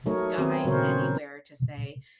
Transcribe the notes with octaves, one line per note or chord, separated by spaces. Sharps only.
F#3 A3 D#4 G#4 A#4 C#5
D#3 B3 C4 F#4 G#4
A#2 C#3 F#3 A#4 C5 C#5